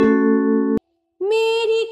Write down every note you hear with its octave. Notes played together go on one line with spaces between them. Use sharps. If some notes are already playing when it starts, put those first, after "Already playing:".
Already playing: A3 C#4 F#4 A4